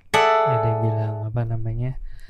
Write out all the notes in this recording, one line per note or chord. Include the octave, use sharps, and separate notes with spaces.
G#4 A4 D5 E5 F#5